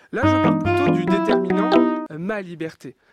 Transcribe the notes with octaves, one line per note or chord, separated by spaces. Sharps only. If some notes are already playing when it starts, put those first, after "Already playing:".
G2 D#4
E3 G#3 B3 D4
G2 F4
E3 G#3 B3 D4
F#3 E4
B3 E4 G4
F#3 D#4
B3 E4 G4